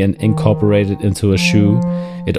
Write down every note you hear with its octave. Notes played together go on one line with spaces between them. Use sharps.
D#3
F3